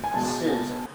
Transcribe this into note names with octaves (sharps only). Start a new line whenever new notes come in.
G#5
B2 G#3 A5